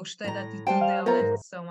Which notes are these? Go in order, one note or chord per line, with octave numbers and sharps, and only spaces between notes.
A2 A#5
G3 C5 G5 A5
F5
A3 B3 F4 A#4 C5 A#5
G#2